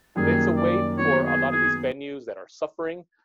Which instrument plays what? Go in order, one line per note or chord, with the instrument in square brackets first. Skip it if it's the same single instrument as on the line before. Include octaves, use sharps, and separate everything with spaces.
[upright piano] F#2 D#3 G3 A#3 [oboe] G#4
[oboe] D5
[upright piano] D#3 F#3 B3 [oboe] C#5
[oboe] G#4
G#4